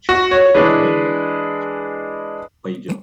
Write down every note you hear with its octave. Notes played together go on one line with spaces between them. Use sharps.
F#4
C#5
E3 G#3 D4 B4